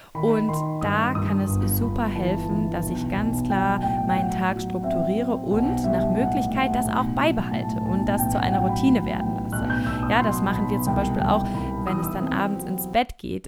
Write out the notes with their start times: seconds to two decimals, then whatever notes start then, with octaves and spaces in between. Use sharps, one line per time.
0.15 D#3 B5
0.48 D#3 C6
0.81 G2 D#6
1.15 G2 D#6
1.49 G1
1.82 G1 B5
2.15 E3 A5
2.49 E3
2.82 B1
3.16 B1
3.50 F#3 G5
3.83 A2 G5
4.09 G5
4.16 F#3 F#5
4.50 F#3
4.83 C4 E5
5.18 C4
5.50 B1 F#5
5.84 G3 E5
6.17 A2 F#5
6.51 A2 F#5
6.85 B1
7.18 F#3
7.51 A2 A5
7.85 B1 A5
8.18 A1 G5
8.35 F#5
8.52 F#3 G5
8.69 B5
8.86 A2
9.19 A1 G5
9.52 B1 F#6
9.70 G6
9.86 B1 E6
10.03 D#6
10.20 F#3 C6
10.53 B1 B5
10.87 C2 G5
11.20 C2 G5
11.54 C2 B5
11.87 E3 D#6
12.03 E6
12.21 C4
12.54 F#3